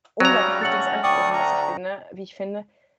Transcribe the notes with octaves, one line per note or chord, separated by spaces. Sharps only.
G#1 C#3 F#3 G3 D5 A#5
A3 C#4 F#4 A6 C#7 F#7
D2 D5 G5 C#6 D#6
A#5